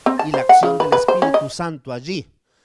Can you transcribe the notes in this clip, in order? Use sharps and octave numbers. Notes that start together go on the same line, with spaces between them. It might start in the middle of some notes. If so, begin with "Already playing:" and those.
C4
A5
C5
F#5
C#3
B4
B4
C5
C#4
D#5